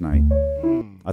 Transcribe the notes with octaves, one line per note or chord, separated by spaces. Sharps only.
D2
C#5
E4